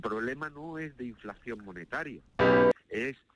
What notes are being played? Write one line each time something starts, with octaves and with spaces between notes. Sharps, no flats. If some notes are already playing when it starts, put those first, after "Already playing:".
B1 C#4 G4 B4